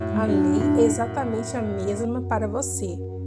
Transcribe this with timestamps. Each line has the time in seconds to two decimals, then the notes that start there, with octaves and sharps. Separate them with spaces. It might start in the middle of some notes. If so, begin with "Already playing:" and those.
Already playing: A2 F#4
0.11 G#3
0.27 F#3 D4
0.60 A2 D4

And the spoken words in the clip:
A lei é exatamente a mesma para você.